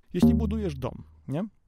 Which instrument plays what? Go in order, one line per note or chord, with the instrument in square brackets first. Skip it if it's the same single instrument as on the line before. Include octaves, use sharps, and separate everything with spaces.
[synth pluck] D#2